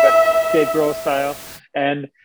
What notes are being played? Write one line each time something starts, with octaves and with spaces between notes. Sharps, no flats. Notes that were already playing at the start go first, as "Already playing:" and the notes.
Already playing: E5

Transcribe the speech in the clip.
but Dave Grohl style. And